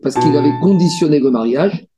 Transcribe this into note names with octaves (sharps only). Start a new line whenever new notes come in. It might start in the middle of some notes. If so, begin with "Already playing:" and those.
B2 A5